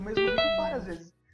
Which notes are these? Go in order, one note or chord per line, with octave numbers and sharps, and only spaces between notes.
G4
B4
E5